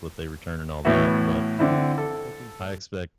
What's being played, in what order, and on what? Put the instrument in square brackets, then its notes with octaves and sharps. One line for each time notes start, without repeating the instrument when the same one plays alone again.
[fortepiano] A2 E3 B3 E4 F#4
D3 C4 E4
A4